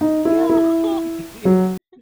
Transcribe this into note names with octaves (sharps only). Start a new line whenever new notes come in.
D#4
E4
E4
F#3